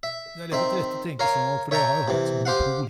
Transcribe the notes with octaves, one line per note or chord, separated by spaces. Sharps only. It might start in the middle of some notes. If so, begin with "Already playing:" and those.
E5
D#3 C4 E5
A#4 C#5 F5
C#5 E5 G5 A5 A#5 C#6
C3 E3
G4 C5 F5 F#5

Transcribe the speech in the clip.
det er lett å, lett å tenke sånn at, For dere har jo hatt monopol